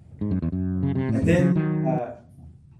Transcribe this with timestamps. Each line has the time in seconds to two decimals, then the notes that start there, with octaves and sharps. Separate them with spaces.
0.21 G#2
0.31 F#2
0.42 E2
0.52 F#2
0.83 C#3
0.95 C3
1.09 A2
1.22 E2 G#2
1.32 D#3
1.39 C#3 E3
1.56 D#3 F#3